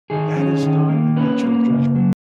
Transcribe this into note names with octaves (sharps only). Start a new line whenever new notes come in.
D#3 G#4
C#4
D#3
A#3
C#4 B4
A#3
C#3
F#3